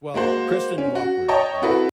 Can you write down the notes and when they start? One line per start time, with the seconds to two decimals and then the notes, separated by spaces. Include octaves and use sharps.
0.14 G#3 A#3 F#4 C5
0.78 C#4
0.95 F#4
1.28 C#5 D#5 G5 A5 A#5 C#6
1.62 C4 E4 F#4 A4 B4